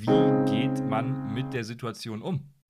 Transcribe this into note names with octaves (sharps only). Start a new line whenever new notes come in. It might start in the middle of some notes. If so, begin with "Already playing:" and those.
C#3 G#3 C4 D#4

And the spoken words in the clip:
Wie geht man mit der Situation um?